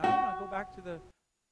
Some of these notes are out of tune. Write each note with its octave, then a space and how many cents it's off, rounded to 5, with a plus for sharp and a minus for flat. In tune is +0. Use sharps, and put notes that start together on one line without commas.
F#4 +15 G5 -40